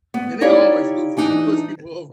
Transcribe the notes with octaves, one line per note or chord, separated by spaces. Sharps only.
B3
D#4 E4 G4 C#5 D5 F5
E3 D4 D#4